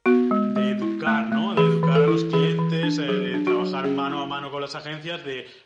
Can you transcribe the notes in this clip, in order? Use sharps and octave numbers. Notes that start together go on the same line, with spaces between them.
B3 F#4
G#3
G#3
E4
A3
A3
E3 G#4
E3
A4
E4
E3 G#4
E3
D4
F#3 G#4
D4
F#4
F#3
C#4 G#4
E4